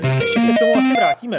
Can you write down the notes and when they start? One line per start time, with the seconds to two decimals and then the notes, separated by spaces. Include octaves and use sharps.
0.04 C3
0.20 A#4
0.36 A#3
0.56 D#5
0.75 C4
0.95 F5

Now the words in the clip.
Do ještě se k tomu asi vrátíme.